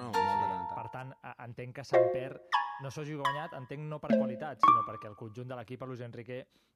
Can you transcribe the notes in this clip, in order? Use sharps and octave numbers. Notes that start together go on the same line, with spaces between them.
A#4 F5 A5 A#5
F4 F#4 C5 D#5 F5
G#5 A#5 B5 C#6 G#6 A6
B5 C#6 G#6 A#6
A3 C5
C#6 D6